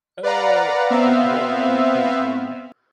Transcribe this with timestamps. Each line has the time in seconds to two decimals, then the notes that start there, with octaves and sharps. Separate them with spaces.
0.23 B4 D5 F5 F#5 A#5
0.90 B3 C4 E5 F5